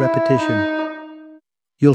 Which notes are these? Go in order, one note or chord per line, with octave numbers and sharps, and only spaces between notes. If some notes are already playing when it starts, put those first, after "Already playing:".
Already playing: E4
D#4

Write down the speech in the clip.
repetition. You'll